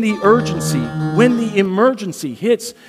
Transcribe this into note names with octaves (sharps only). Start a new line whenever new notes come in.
D4
D#2
D#3
D#2
D#3
D#3
D#3
F3
G#3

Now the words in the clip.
the urgency, when the emergency hits,